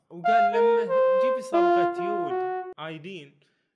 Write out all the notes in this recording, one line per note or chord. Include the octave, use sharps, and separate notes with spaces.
F5
A#4
C5
F4
F4
F#4